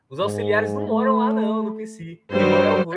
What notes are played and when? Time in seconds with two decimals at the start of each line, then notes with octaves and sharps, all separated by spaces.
0.23 G#2
0.87 A3
2.31 G2 F#3 G3 C5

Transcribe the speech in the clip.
Os auxiliares não moram lá, não, no PC. Quem mora é o Voivoda.